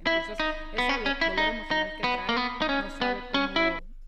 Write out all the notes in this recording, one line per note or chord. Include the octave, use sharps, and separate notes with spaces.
E4
D#4
B3
C#4
C#4
E4
D#4
D#4
B3
A#3
B3
D#4
C#4
B3
C#4
E4